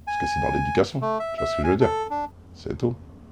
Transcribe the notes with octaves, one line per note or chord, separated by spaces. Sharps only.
G#5
A3
E5
E5
G#5
A4
D4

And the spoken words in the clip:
Parce que c'est dans l'éducation. Tu vois ce que je veux dire? C'est tout.